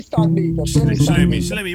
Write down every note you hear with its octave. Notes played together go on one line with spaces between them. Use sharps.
C3 E3
C2
D3
C3 E3
D3
E3
C2 F3